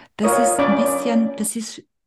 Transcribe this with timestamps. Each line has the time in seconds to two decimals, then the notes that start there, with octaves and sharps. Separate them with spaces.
0.23 F4 A#4 C#5 D#5 D#6
0.59 C#4 D5 D6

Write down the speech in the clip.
das ist ein bisschen, das ist,